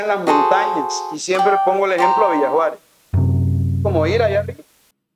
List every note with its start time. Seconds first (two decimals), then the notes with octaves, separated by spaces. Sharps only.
0.27 F#4 G#4 A4 C5
1.35 D5 G5
1.98 G4 C5 A#5
3.14 F#2 C3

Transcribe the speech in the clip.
en las montañas y siempre pongo el ejemplo a Villajuárez, como ir allá arriba.